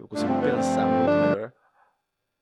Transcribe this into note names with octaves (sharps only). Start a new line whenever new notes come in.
G2 D3 F3 A3 D4
C4
B3
C4
D4